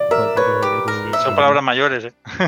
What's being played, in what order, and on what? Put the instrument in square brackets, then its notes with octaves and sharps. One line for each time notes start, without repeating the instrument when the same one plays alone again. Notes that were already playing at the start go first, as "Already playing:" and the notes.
Already playing: [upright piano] D5
[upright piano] A#4 [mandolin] E5
[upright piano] B4 [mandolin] C#5
[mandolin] G4
A#4
E5